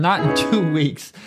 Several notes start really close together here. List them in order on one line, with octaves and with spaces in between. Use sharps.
E4 G#4 D#4 C#4 B3